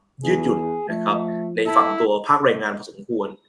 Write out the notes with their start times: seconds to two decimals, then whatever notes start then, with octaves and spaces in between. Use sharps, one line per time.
0.24 E2 G#4
0.89 F3 A3
1.66 E4 A4